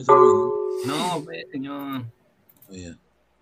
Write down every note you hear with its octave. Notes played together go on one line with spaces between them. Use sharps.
F#4 G#4 C#5 A5 D6